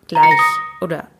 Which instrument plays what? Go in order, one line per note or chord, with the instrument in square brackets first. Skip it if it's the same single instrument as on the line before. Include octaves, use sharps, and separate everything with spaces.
[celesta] A#5
C#7
A#6
D#6